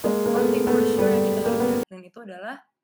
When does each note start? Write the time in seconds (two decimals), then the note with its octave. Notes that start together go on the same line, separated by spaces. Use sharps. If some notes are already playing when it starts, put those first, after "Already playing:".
0.04 G#3 A#3
0.26 A#3
0.35 A3 B3
0.67 A3 B3
0.98 G3 A3
1.46 A#3
1.60 B3